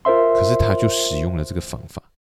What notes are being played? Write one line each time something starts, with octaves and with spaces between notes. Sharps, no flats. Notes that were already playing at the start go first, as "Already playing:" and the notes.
F4 A#4 C5 E5 C6